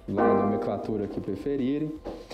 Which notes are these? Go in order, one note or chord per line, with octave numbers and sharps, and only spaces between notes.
G#3 A#3 B3 E4 F4 G4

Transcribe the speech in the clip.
lá a nomenclatura que preferirem.